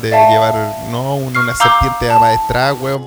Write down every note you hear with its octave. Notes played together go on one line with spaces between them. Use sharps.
D5 E5 F5 A5
C#6 F6 C7
F5 A#5 D6 E6 G6 G7
A5